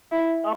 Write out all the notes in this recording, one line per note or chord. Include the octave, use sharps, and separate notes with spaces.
E4